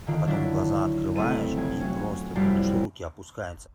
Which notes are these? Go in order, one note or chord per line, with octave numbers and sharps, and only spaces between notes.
D3 D#3 F4
D3 F#3 D4 E4
F#1 A3 C4 A4 D#7
F1 G#5
F#3 C#4
F1 F#2 G3 E4 C5 A6